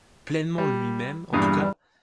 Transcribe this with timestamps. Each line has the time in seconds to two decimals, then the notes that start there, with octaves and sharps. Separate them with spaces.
0.58 G3
1.33 E2 G2 A#2 G3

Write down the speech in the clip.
pleinement lui-même, en tout cas